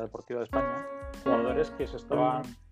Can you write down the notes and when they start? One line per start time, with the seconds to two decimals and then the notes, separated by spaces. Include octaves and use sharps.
0.53 C#4
1.26 C#4
1.32 A#3
2.12 D3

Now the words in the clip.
deportiva de España, jugadores que se estaban